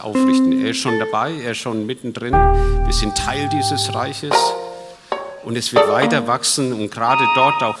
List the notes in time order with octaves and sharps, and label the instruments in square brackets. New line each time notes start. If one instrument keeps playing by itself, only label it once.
[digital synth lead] C4
A4
[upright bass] D#1 A1 [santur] G4
[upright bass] G#2
[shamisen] F3 A#4 A#5
C#5
G#4 A4 D5
A#3
[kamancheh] A#5 D#6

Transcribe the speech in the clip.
aufrichten. Er ist schon dabei, er ist schon mittendrin. Wir sind Teil dieses Reiches und es wird weiter wachsen. Und gerade dort, auch